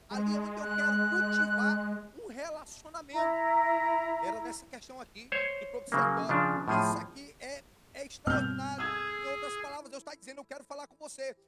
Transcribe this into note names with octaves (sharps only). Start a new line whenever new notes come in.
G#3
F#6
E4 A#5
C5 C#5
C#3 F#3 A#3
C#3 F3 D4
A2 F3 G#4
G2 B2 C4 F6 G6
G#4 E6 G#6